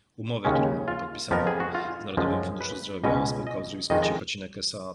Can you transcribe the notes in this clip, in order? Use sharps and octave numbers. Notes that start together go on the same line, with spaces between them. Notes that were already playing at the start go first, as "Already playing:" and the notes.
D#2 C#3 G#3 C#4
F4
F2 F3 B3 A#4
G#4
F#4
F4
F#2 F3 G#3
B4
C#2 B2 G#3 C#4 D#5
D#5
F2 D#3 G#3 D#5
D#5